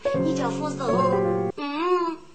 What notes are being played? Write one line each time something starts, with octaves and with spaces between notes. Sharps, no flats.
C#5
C#3 F#3 C5
A#2 F#3 C#5
C5
G4
F4